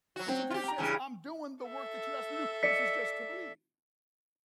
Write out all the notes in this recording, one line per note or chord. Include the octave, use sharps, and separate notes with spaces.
F#3 F#4
C4
F4 G4
G5 A#5
G2 C#3 E3
A4 E5
D5 B6 C#7